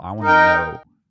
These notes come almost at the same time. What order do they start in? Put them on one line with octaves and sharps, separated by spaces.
D#4 A#4 G5